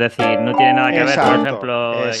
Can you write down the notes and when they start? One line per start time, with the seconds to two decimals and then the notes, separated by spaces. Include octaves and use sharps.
0.19 D4 B4 C#5 D5 F5
0.54 G5 B5
1.22 A3 C#4 D4 A#4 C5